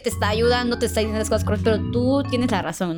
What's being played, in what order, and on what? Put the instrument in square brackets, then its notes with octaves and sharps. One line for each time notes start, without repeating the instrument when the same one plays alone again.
[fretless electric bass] F#2 [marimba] A2
[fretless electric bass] E2
[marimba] F#3 C#4 F#4 A4
E2
B2 G#3 C#4
[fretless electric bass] F#2 [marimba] E3
[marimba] B3 D#4 A4
[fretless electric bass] A2
[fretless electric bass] G#2 [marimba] B2
[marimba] F#3 C#4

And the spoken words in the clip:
te está ayudando te está diciendo las cosas correctas, pero tú tienes la razón,